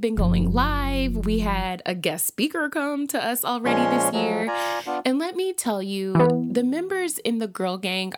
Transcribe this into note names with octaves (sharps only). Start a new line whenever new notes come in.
F#1 F3
A#2 F3 G#3 C#4 C#5 C6
F3 F#3 G#3
F4 D5 G#5 A#5
B3 D4 F4
E3 B3